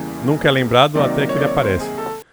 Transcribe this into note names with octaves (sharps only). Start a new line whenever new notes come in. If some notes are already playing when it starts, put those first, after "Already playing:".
Already playing: E2 C#3 E3 G3 A#3
C3 D#3 F#3 A#3 D5
C#5
D5
C#5
C5
G#4
A4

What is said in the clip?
nunca é lembrado até que ele aparece.